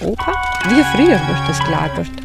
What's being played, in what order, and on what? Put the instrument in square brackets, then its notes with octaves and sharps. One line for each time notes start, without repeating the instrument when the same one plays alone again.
[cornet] F#5 [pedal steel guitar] B5 C#6
[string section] C#3 G5 G#6 [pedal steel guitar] F#4 G#5 B5
[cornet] C#4
[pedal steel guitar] C#5 B5